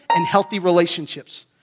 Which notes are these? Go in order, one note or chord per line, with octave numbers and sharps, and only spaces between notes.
A#5